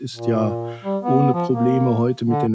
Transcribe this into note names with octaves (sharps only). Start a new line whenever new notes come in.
A#2
G3
B3
F3
A#3
D3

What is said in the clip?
ist ja ohne Probleme heute mit den